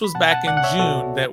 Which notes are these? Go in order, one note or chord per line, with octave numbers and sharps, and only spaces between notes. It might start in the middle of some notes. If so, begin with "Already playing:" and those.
B5
B2 F#5 A5
F#5 A5
C#2 D5 F#5
F#5
C#5 E5
B2 F#4 A4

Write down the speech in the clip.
was back in June that